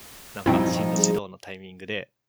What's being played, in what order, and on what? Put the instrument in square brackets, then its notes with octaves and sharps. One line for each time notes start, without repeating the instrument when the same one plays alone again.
[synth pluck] B2 C4 E4 [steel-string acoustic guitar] F3 D#4 [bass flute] G3
[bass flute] G#4